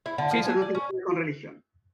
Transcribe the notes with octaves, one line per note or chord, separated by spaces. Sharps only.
E4
D3
F3
G#5
D5
C#4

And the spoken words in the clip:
eso no tiene que ver con religión,